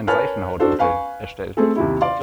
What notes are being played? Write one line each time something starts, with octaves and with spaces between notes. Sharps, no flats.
A#4 B4 C#5 G#5 A5 F6
D4 F#4 A4 C5
B4 F5 G#5 C#6
A3 C4 G#4 A4
D#2 C3 E4
D5 F5 C6